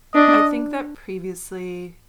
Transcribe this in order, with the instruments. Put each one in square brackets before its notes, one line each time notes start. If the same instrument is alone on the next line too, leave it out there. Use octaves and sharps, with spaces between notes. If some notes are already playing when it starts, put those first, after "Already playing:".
[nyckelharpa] D4 [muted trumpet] D#5